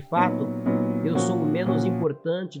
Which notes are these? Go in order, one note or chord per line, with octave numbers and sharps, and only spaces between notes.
A#2 F#3 B3 D#4
A#2 F#3 B3 D#4
A#2 F3 A#3 C#4 F#4
A#2 F3 A#3 C#4 F#4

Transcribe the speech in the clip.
fato, eu sou o menos importante